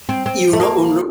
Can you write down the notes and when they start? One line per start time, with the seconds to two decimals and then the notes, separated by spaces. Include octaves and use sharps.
0.09 C4
0.26 C4
0.53 A3
0.60 A#3